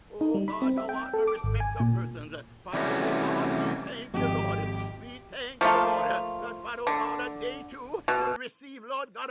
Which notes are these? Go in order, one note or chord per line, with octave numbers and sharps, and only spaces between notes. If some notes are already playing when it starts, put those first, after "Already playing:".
D#4
G3
B5
C4
E5
G5
A4
D6
G#1
G#5
A#2
C3 E3 G3 A3 C#4 F#4
G#1 F2 G4
F3 A3 A#3 F4
D3
B2